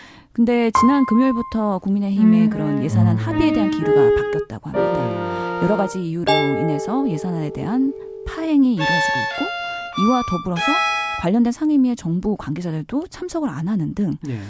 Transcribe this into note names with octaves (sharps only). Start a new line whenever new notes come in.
C6
A3
G#3
A2
D#4
G#4
F3 G4 A#4 D5
A#4
G4 A4 D#5 G#5
C#5 A5
F5
D6
E5 G#5